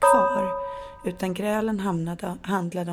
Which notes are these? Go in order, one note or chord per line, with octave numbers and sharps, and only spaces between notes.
C#5 A#5 B5 D#6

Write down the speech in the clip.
kvar. Utan grälen hamnade, handlade